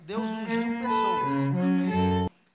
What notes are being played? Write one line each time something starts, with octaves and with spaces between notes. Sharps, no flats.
A3
A#3
A4 B4
C#3
F#3 C#4
F#2 A4